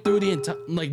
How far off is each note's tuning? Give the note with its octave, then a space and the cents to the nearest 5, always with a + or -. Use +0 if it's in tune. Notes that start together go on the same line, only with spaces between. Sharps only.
G#4 -30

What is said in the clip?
through the entire, like